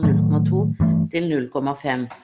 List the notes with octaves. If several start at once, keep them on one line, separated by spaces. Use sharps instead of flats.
A2 D#3 F#3 A3
G2 E3 A3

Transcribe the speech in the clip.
0,2 til 0,5.